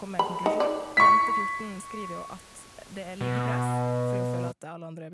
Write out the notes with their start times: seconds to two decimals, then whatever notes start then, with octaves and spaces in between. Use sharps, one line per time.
0.19 B5
0.46 D#4
0.60 D5
0.97 C#6 B6
3.21 B2